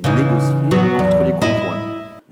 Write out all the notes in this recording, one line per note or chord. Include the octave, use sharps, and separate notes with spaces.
C#3 E3 D#4
F#3 B3
E2
E4 D#5